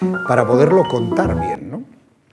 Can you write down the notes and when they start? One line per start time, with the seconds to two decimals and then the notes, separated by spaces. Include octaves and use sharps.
0.01 F#3
0.14 F6
0.26 D6
0.38 C5
0.52 B3
0.71 A#5
0.85 F#7
0.99 F3
1.12 E4
1.24 E2
1.37 G#5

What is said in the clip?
para poderlo contar bien, ¿no?